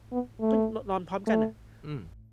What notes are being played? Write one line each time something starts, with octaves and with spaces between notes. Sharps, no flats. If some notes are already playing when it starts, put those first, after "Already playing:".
B3
A3
A3